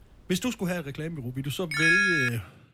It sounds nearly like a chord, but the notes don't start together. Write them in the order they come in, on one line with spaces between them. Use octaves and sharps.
C#7 A6 F6 G#6 D#7